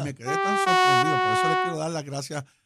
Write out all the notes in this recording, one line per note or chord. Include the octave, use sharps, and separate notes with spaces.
G4
F#4
F#4